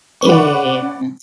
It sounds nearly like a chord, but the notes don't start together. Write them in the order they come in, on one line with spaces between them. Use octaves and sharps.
C#6 D6 B5 F#5 D5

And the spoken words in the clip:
eh,